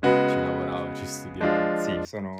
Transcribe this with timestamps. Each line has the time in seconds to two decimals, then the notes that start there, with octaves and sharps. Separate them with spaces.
0.03 C#3 G#3 B3 F#4 B4
1.40 F3 G#3 D4 F4